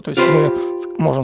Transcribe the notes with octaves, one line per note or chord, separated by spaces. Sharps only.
F4 G4 B4 C5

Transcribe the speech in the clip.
То есть мы можем